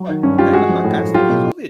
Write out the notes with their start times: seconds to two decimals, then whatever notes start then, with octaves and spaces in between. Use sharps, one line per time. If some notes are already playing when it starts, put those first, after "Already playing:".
Already playing: F#3
0.09 D#3
0.23 G2 C#4
0.38 G2 F4 G4
0.53 G#3 F#4 G#4
0.69 F3
0.84 A2
1.00 A2
1.14 F#3 F4 G4
1.30 B2